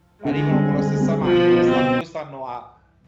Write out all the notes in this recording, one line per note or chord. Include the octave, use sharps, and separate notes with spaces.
D3 G#3
G3 C4
D3
G3 C4
B2 F3
B3 D#4
B2 C4